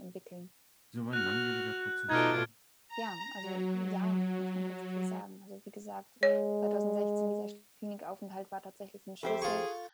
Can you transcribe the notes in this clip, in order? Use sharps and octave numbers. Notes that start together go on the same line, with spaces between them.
F#4 F6 F#6
B2 A3 D#4 F4 D5 F6 G#6
A#5
F#3
G#3 C#5
F2 G4 A4 C5 E5
F4 G#4 C#6